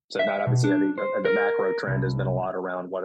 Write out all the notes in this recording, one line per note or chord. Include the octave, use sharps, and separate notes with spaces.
E5
B2
D4
C5
A#4
C2